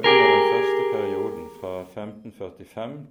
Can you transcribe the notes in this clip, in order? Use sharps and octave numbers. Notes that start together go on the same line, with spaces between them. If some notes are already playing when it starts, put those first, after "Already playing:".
G4 G#4 A#4